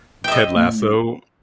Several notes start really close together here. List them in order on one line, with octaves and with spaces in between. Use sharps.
G5 E5 D#5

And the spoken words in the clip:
Ted Mm.